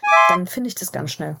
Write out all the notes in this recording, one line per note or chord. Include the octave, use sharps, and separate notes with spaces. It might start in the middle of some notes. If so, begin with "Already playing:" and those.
E5 G#5 C6 D6